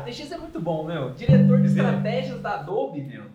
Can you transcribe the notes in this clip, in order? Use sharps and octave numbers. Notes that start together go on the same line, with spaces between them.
D3 G3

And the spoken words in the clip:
TX é muito bom, meu. Diretor de estratégias da Adobe, meu.